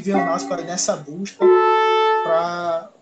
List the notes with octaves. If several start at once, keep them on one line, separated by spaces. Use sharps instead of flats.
C#4 G4 F5
F#4 A4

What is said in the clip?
vem o Náutico aí nessa busca para